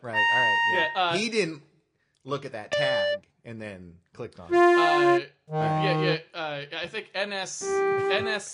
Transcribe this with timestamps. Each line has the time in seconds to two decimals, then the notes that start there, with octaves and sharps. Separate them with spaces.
0.15 A#5
2.73 D5
4.52 F4
5.50 D#3
7.64 G4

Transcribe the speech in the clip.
right all right yeah, Yeah, uh, he didn't look at that tag and then clicked on it Uh, All right. Yeah, yeah. Uh, I think NS